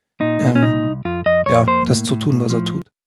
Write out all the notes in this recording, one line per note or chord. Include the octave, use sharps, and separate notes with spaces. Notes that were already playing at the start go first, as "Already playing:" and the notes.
A#2 D#4
A#2
C#4
C2 D#4
C2
F2 F4
F2 D#5
F2 C#5
A#3 C5
A2
A2
A2
F3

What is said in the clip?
ähm, ja, das zu tun, was er tut.